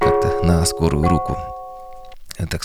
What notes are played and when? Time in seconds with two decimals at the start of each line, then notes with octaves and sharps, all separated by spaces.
0.01 F4 G#4 C#5 F#5 C#6
1.03 C5 F#5 C#6